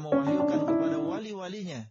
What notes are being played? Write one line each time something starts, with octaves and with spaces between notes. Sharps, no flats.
C#4
D4
D4
D#4
E4